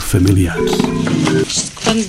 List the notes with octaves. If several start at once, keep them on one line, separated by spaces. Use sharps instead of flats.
E3
G3 B3 F#4 G#4 A4
G#2 E3 A#3 C4
F3 A3 C4 D#4 F4
G2 B2 E3 G4 F#6 G6